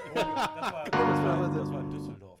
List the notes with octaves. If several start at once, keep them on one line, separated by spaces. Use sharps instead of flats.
D#4
G1 D2 A#4 F5 F#5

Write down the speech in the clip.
Das war, Komisch, das war, aber so- das war in Düsseldorf.